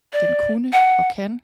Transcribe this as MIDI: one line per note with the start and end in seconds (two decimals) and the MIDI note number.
0.13 0.52 74
0.73 1.09 78